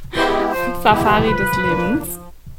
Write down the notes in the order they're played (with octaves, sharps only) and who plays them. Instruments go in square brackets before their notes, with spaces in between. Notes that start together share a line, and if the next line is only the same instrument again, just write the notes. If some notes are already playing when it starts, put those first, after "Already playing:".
[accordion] G#3 B3 E4 G4 [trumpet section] C5
[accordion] F3 [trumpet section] C5
[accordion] G#3 B3 E4 G4
[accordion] F3 [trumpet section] B4
[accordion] A#3 D4
F3